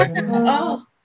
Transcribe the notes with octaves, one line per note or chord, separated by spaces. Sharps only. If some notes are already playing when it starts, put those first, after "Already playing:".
E3
G#3
A#3